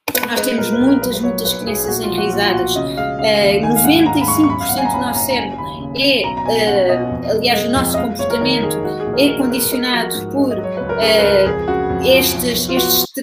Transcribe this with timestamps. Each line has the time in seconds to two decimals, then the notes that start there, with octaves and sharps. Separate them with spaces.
0.14 B3 B4
0.36 G#3 B4
0.58 A#2 A#4
0.73 B4
0.80 A#1
0.87 A#4
1.02 F#3 B4
1.14 B4
1.23 F#3 C#5
1.45 B1 B4
1.67 B1 G#4
1.84 G#4
1.88 A#2 F#4
2.03 F4
2.10 F3
2.18 F#4
2.32 A#2 F4
2.44 F4
2.54 B1 F#4
2.75 C#3 D#5
2.97 G#3 F5
3.19 C#3 F5
3.41 D#2
3.63 D#3 G#5
3.76 F5
3.84 G#2 F#5
4.06 G#2 A#5
4.21 B5
4.28 G#2 C#6
4.43 C#6
4.50 F#2 B5
4.61 F5
4.69 F#1 F#5
4.78 G#5
4.85 A#5
4.93 F#1 B5
5.08 G#5
5.15 F#1 A#5
5.30 A#5
5.36 C#3 G#5
5.58 D#2 B5
5.80 C#3
6.02 C#3
6.23 B1 A#5
6.37 A#5
6.46 B2 G#5
6.67 C#4 F#5
6.88 B2 D#5
7.11 F2
7.32 G#3
7.54 G#3
7.76 F2
7.94 D#5
7.97 G#3 F5
8.19 F#1 C#5
8.30 A#4
8.41 D#3 A#4
8.63 D#3 G#4
8.84 G#3 F#4
9.00 G#4
9.06 A#1
9.13 A#4
9.28 G#3 A#4
9.41 A#4
9.50 G#3 B4
9.72 G#3 A#4
9.94 F3 F#4
10.15 G#2
10.37 G#3
10.51 D#5
10.58 F#3
10.64 C#5
10.77 C#2 B4
10.89 A#4
11.02 C#4 G#4
11.18 B4
11.24 C#2 A#4
11.46 F2 G#4
11.68 C#3 F#4
11.89 F2
12.11 F3
12.33 B1
12.54 B3
12.69 F4
12.77 B3 F#4